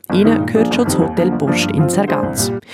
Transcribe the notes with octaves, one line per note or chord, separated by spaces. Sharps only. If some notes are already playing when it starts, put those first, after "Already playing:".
G1
G2 D#3 G#3 D#4
A#2
F3 A#3 D4 G#4
G1
F2 D#3 G3 C4
D#2
D3 F3 A#3
G1
G2 F3 A#3 D4
G2
F3 C4 F4
D3
G#3 D4 G#4 C5
C2
A#2 G3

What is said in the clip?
Ihnen gehört schon das Hotel Post in Sargans.